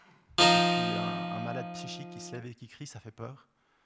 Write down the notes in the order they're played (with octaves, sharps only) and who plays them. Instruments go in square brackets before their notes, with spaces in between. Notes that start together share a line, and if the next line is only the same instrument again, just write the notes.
[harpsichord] F3 D#4 C5 A#5